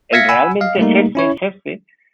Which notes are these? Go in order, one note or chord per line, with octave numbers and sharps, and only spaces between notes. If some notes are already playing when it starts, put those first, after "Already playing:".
E5 F5 G#6 A#6 B6 C#7
F#5 G#5 B5 E6
D#5 F5
G3 A3 A#3 D#4
C#4 E4 C#5